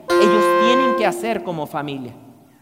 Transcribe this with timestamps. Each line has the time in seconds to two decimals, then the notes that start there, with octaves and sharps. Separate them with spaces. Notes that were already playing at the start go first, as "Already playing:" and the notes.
0.10 F4 C5